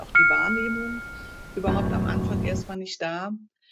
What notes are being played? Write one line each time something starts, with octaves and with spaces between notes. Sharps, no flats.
F6 C#7
E1 F#2 A2